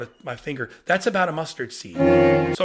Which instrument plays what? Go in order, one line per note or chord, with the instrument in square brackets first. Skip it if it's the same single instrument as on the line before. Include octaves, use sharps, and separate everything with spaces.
[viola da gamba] F2 D#3 F4 [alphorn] C#4